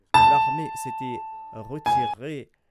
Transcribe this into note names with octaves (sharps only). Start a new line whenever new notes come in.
A5
G#5